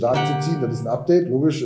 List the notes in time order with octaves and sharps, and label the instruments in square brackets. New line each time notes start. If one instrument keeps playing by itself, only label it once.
[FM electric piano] D3 [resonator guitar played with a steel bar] A#3 G4 F#5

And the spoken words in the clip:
Daten zu ziehen. Das ist ein Update, logisch.